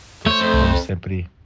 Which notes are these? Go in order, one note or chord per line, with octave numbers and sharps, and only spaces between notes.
A3 C5 C#5
F2
C2